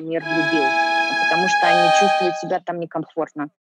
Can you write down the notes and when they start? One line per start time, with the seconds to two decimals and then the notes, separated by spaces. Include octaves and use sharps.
0.24 E4 G#5
1.61 D#5 G5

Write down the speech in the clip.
мир любил, а потому что они чувствуют себя там некомфортно.